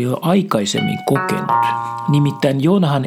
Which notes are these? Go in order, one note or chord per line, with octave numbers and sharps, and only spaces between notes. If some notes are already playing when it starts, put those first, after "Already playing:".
F#5
F#3
A#2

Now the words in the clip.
jo aikaisemmin kokenut. Nimittäin Joonahan